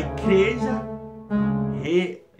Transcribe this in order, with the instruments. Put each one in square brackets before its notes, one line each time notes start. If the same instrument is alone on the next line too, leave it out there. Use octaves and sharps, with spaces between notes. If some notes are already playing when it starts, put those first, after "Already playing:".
Already playing: [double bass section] D2 C#3
A3
A3
D2 C#3 G#3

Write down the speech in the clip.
igreja, re,